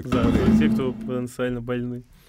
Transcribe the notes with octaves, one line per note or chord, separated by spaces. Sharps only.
C4
C#4
F4
A3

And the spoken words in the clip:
кто да, болеет. те, кто потенциально больны.